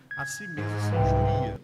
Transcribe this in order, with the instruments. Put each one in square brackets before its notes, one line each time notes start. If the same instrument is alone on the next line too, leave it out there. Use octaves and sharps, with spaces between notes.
[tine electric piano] G#6
[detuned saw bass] G#2
[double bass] C2 [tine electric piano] B4 E5 G5